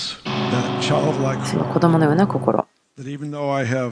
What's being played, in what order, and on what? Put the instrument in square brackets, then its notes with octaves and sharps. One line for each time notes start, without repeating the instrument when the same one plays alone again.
[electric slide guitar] C3 F#3 G#3 F#4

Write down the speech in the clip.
その子供のような心。